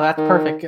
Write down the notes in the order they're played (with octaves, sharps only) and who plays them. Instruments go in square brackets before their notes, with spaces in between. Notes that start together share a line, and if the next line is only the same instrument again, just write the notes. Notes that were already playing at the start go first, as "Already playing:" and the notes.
[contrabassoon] D#3